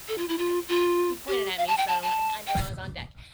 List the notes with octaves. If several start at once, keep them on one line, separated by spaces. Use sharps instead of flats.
A4
F4
E4
F4
F4
G4
F5
A5
G5
A5
A5
G5